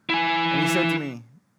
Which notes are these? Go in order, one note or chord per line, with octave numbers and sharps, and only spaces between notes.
E4 G#5